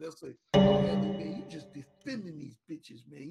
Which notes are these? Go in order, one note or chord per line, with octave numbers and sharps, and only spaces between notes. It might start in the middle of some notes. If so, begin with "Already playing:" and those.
C#3 G3 D4